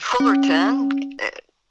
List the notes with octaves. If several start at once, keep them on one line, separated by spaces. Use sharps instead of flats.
C#4